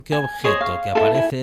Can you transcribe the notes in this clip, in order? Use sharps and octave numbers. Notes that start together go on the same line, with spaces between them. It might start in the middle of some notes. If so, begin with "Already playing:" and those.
G#5
G#4 C5 C#5 D#5
F5
E4 F4 A4
E4 G#5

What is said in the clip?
qué objeto que aparece